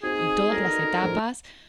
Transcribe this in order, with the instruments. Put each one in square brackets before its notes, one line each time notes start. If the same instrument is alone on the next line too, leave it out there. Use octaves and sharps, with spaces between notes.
[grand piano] C4 D#4 F#4 [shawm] G#4
[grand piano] B3 D#4 F#4 A4 D5 [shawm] A#4
[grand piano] F3 A3 D4 G4 C5